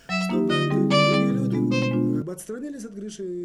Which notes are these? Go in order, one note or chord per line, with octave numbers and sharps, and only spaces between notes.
F#3 E5
A#3 D#4 G4
D3 D#5
G3 C4 E4 G#4
D3 D5
G3 C4 E4 G#4
B2
G#3 B3 D4 F4
B2 C5
G#3 B3 D4 F4